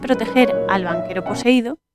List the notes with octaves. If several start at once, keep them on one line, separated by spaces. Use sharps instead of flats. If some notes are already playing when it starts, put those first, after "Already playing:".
Already playing: G#2 F#3 C#4
B4
B4
C#5
A#2 F#3 A#3 D#4
E5
B2 A#3 C#4 F#5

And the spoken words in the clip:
proteger al banquero poseído